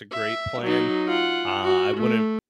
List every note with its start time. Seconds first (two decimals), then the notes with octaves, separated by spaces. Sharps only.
0.12 E5
0.62 F#3 D#4
1.07 F4 F#5
1.63 F#4
1.97 A3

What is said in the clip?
a great plan. Uh, I wouldn't